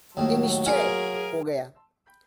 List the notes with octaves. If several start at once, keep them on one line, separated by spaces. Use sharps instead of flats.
D#2 A2 F#3
F4 G#4 A#4 F5 G#5